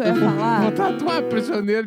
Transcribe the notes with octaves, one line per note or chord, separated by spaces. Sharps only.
F4
D3 E4
F#3 A#3
D3 B3
F#3 A#3 C4
B2 B3
G3 A#3